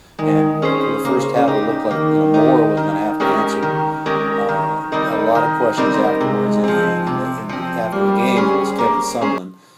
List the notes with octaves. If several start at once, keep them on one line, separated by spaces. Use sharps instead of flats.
D#3 G#3
C#4 G#4 C5
C#3 A#3
C#3
D#4 G4
D#3 A#3
D#4 G4
D#3
G#3 C#4 G4 A#4
D#3
G#3 C#4 G4 A#4
D#3
G3 C4 D#4 A#4
D#3
G3 C4 D#4 A#4
C3 G#3
F3 C4
C3
F3 C4
G3 A#3
C#4 G#4 C5
A#3
C#4 G#4 C5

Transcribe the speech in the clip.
and for the first half it looked like you know Mora was going to have to answer uh, a lot of questions afterwards and, and in, the, in the, after the game it was Kevin Sumlin